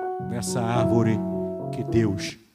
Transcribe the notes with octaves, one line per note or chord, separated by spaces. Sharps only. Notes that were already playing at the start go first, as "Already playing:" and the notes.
Already playing: F#4 F#5
F#2
F#3
F#2 E4 E5
F#2
F#3
C#3
E3